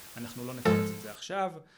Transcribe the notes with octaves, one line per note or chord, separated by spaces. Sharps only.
G#2 F3 G#3 A4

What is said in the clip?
אנחנו לא נפרץ את זה עכשיו,